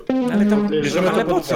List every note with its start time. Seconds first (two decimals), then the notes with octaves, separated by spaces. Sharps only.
0.09 C4
0.21 B3
0.33 G#3